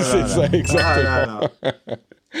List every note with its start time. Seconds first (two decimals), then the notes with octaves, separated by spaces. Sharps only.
0.12 G#1 B2
0.36 G#2 C#3 F3
0.65 F2 E7
0.77 F#6 A6 A#6